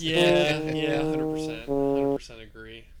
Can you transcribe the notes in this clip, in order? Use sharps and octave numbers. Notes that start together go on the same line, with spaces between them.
F3
D#3
C#3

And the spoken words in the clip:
Yeah, yeah, hundred percent, hundred percent agree.